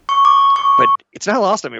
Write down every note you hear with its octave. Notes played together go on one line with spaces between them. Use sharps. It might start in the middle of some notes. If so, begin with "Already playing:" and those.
C#6
D6
C#6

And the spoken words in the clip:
but it's not lost on me.